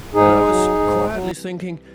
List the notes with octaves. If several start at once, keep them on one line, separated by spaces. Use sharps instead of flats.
G#2 D#4 G#4
F#3
G#2
F#3